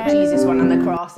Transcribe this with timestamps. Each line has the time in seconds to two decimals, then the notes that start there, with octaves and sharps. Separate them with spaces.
0.05 D4
0.33 C3
0.61 F3